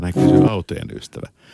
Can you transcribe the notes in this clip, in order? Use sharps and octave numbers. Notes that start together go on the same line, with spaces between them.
C#3 F#3 C4 D#4 F#4